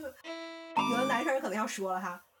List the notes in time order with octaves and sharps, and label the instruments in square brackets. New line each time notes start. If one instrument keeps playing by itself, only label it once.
[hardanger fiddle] E4
[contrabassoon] G#1 [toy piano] A#5 B5 [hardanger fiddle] D6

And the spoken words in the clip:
有的男生可能要说了哈，